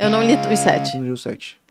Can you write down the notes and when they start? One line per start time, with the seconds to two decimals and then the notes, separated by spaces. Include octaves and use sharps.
0.03 C#3 G#3 F5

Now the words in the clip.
Eu não li os sete. Não li os sete.